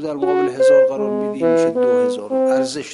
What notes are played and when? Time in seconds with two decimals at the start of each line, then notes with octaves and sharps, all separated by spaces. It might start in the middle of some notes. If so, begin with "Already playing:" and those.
0.22 F#4
0.59 C5
0.97 G#3
1.41 E3
1.76 B3
2.30 C4